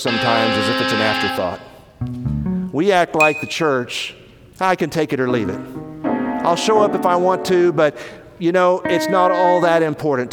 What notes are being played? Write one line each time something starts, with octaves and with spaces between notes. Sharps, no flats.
C4 G#4 C5
B2
D2
F#3
D#7
C3 D#4
D#3
B2 G#3 A#3 C4 C#4 D#4
C#3 A3 C4 D4 F#4
D#4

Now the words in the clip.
sometimes as if it's an afterthought. We act like the church, I can take it or leave it. I'll show up if I want to, but you know, it's not all that important